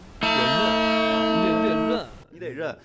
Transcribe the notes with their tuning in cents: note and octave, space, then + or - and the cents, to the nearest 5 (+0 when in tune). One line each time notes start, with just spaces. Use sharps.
A3 +30 E4 -45